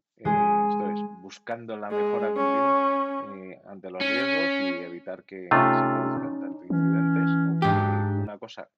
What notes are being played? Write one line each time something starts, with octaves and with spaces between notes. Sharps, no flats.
G#3 G#4
G#3
C#4
C#4
C3 A3 C#4 D#4 F4
E3 C#4
G#2 D4 G4